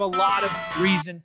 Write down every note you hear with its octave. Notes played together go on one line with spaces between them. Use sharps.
C4
A3
F2
E5
D2
D4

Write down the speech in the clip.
a lot of reason